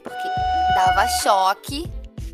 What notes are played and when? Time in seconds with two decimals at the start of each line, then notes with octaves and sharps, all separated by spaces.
0.13 F#5